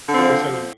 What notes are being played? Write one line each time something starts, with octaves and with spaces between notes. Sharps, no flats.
D3 F3 C4